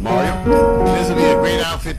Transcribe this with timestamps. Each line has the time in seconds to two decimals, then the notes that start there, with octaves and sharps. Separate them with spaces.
0.09 F#3
0.46 A#3 C#4
0.80 F#3
1.16 A#3
1.21 C#4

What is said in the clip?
Mario. This would be a great outfit